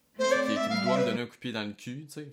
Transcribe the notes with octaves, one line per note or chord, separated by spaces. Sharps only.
A3 C4 C5
D5
D5
E5
G3 B3 F5
E5
B4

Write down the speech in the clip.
qui, qui, qui me doit me donner un coup de pied dans le cul, tu